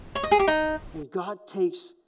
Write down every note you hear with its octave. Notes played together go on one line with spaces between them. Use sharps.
C#5
D#5
G#4
G4
D#4